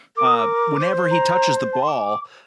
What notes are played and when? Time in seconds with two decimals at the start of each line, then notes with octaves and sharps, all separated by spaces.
0.17 A#4 D6
0.27 D#6
0.38 D6
0.80 C5
1.11 A#5
1.73 A5
1.82 C6
1.87 D6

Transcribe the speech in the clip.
uh, whenever he touches the ball,